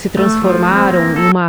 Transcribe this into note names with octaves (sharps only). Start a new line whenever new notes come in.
A3
F3
C4
A#3
A4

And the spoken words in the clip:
se transformaram em uma